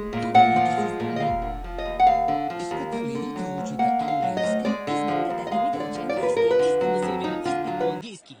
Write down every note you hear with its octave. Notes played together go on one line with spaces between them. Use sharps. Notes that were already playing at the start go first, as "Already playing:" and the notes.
Already playing: G#3
A#2
A#2 F#5
F3
G#3
A#2
D#5
D#2 F5
D3
F3
D#5
D#2
F#5
D#2 F5
D3
F3
D#2
A#3
D3
F#3
D2
A#3 F#5
D3
F5
F#3
D#5
D2
G#3 D5
D3
F3
D#2
D#5
G#3 F5
D3
D5
F3
D5
D#2
B4
F2 A#4
B4
D3
F#3
F2
F2 D#4
D3 F4
F#3 F4
B4